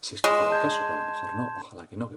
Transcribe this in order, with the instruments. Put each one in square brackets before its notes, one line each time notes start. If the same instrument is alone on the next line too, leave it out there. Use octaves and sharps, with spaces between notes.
[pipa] G#3 [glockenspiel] C6 E7
[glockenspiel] A5 G6 G#6